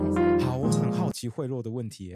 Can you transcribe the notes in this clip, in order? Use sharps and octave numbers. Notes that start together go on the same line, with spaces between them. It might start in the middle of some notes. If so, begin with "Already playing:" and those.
Already playing: F2 D#3 G3
F4
A#2 F3 G#3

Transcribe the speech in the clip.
还是好，我很好奇贿赂的问题耶。